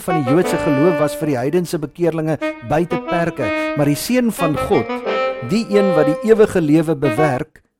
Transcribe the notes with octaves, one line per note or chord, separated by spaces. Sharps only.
F#4
C4
A3 B3 D4
D#4
B3
E4
D#4
C#4
C4
A#3
B3
G3 A3 C4
C4
D#4
F#4